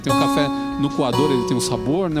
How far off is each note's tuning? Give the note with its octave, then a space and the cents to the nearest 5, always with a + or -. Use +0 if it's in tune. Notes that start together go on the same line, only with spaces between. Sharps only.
C#4 +0 C#5 +0 G#5 +0
F#3 +0 B4 -15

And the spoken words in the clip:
Tem o café no coador, ele tem um sabor, né?